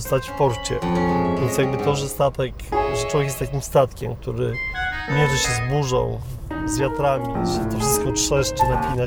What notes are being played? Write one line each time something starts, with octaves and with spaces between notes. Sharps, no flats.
C5
C#4
B5
C6
F2
C#4
G#3
E5
G#3
D#5
G3
G#2
G#4 C#5 D#5 E5
C6
F#5 G#6
D#4
A#3 C#4 A4 B4
D#5 F#5 G#6 C7
D#4
A#4
C#4
A#1
A2
G#4
D#4
C5
A5
D#2